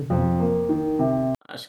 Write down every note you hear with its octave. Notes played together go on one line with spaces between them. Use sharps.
F2
A#3
D#3
C3